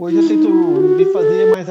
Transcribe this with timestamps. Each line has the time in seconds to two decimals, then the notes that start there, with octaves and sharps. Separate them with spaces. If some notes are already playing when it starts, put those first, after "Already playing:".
0.09 E4
0.27 D#4
0.45 E4
0.63 F4
0.76 G4
0.80 F#4
0.99 G4
1.17 A4